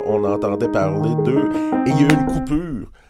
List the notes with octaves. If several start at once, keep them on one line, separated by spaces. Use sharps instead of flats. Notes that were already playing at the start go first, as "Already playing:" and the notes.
Already playing: G#4
G#3
D#4
G#3
D#4
D#3
D#3
G#3
D#4
D#4
C4
D#3
C4
C4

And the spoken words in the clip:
On entendait parler d'eux. Et il y a eu une coupure